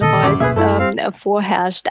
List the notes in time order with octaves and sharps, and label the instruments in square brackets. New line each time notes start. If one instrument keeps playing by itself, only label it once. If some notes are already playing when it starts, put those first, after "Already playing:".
[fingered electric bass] A#2 D3 D#3 [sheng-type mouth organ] A4 D#5
[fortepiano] F#2 D6
[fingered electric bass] D1 B2 A#3 [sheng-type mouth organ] G#4 [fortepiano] B4 E5
[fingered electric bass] F#2 [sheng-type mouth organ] A3 [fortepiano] E4 A4
[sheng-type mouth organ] C4 F5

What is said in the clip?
Rolls ähm, vorherrscht.